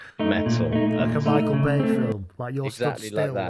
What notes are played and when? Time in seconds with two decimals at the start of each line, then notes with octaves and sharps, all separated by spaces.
0.19 A3 D#4
0.46 A#2
0.73 A3 D#4
0.99 A#2
1.26 A3 D#4
1.53 C#3
1.80 A3 C4